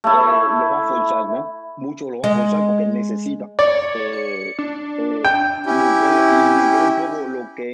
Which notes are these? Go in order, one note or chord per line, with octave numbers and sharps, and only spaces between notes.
A3 E4
G#3
C#5 D5
C#7
D4
G5
C#4 E4 G4